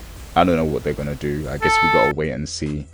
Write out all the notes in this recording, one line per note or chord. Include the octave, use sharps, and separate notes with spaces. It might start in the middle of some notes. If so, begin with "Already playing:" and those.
A4